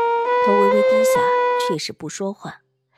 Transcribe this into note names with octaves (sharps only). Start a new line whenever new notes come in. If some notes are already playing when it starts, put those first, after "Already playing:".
Already playing: A#4
B4
C5
B4